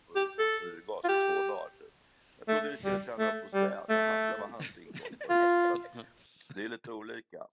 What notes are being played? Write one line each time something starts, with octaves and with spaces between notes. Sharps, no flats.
G4
A4
F4
G4
A3
G3
A3
G3
A3
F4